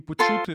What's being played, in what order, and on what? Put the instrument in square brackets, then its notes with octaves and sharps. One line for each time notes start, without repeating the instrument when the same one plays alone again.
[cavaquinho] F4 A4 C5 C6